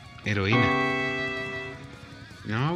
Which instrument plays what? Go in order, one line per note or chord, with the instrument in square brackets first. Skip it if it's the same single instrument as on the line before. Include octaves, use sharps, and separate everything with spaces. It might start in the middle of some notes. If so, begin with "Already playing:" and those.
[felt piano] C#3 B3 [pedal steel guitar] G4 C#6 [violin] E5